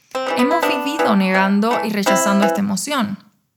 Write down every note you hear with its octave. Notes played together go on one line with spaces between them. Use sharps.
C4
E3 G3 B3
B3
E4
C3 B3 D4
E3 G3 B3
C3
E3 A3
C3 C4 E4
E3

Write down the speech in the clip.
hemos vivido negando y rechazando esta emoción,